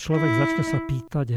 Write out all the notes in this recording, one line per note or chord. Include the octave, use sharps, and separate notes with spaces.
E4